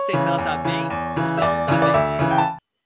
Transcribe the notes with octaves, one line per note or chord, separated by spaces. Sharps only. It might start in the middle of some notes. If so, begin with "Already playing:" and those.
Already playing: C#5
C#3 E3
E2
C#3 E3
E2
C#3 E3
E5
E2 D5
C#3 E3
D5
D2 E5
C#3 E3
G5
A5